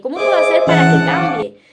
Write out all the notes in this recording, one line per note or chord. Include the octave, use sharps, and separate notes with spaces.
G#4 C5 D#5 E5 D6
E3 C#4 F#5 A5
C#4 F5 D6